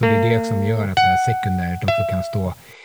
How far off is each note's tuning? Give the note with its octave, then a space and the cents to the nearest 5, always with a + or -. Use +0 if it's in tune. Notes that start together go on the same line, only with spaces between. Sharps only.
A#3 -40
F#5 +10
E5 +30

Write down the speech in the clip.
Och det är det som gör att det här sekundäret också kan stå